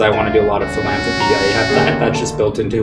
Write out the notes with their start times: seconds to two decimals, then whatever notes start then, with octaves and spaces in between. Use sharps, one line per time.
0.12 D2 G2 F4 E5 F5 G#5
0.61 C#4 F#4
1.20 A#5
1.69 D3 D#3 A#3 G4 G#4
2.14 A4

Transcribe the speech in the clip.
I want to do a lot of philanthropy. I have that that's just built into